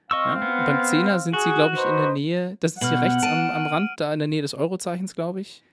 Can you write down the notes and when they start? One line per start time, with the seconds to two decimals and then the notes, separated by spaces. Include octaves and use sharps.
0.11 C4 D#5 F5 C#6 E6
0.42 B3
1.33 F#4 G#4
1.76 D#4 B4 C5
2.81 B2 F#5 F6 F#7
3.23 A5 D7 D#7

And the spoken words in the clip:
Ja, und beim 10er sind sie, glaube ich, in der Nähe, das ist hier rechts am, am Rand, da in der Nähe des Eurozeichens, glaube ich.